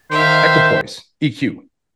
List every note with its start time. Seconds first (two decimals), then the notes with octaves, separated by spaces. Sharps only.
0.11 D#3 C5 E5 F5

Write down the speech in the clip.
Equipoise eq